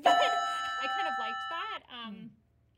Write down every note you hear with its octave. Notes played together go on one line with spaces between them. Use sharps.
F5 G5 E6 A6 F#7